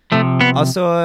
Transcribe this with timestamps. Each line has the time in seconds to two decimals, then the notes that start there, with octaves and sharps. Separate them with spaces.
0.12 C3 F3 A3
0.41 B3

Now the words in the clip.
Altså,